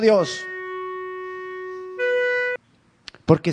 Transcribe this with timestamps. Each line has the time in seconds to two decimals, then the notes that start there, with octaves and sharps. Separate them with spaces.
0.16 F#4
1.99 B4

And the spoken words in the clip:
Dios? Porque